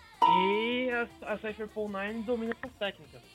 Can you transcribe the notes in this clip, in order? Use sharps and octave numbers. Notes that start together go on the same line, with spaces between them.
E4 A#5 B5